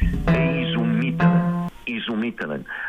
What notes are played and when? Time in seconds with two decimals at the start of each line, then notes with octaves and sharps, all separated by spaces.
0.01 E3
0.13 D3
0.27 E3
1.20 F3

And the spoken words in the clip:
е изумителен. Изумителен.